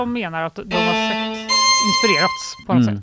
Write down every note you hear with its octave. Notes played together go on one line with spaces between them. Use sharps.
A3
C6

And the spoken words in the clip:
de menar att de har sett inspirerats på något Mm.